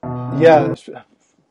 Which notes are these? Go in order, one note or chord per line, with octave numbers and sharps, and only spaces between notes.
B2
C3
E3
D3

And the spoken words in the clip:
Yeah, it's,